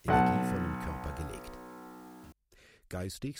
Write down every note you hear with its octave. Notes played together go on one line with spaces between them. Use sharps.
B1 F#5 A5